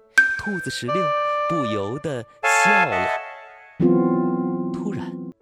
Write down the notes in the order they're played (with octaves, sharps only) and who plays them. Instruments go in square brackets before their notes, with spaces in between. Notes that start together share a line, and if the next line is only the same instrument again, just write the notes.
[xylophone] G6
[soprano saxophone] D5
[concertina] A4 C#5 F5 G#5 A5
D#5 E5 F#5 A5
[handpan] E3 F#3 B3 C4 F4